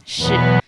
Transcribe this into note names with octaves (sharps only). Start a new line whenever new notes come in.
E2 B2 F#3 B3